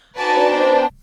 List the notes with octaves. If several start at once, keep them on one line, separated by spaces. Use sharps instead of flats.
D#4 F#4 B4 D5 G#5 A5
B3 D4 C5 G5